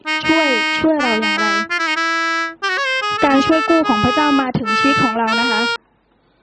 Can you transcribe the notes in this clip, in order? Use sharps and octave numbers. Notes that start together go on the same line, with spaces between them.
D#4
D#4
D4
D#4
D#4
E4
F4
E4
D#4
E4
G4
F#4
C#5
C5
G#4
A4
A4
G#4
A4
A4
G#4
A4
A4
A#4